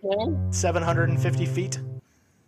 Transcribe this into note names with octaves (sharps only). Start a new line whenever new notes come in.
F#2
A2 C3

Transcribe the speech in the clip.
like? Seven hundred and fifty feet?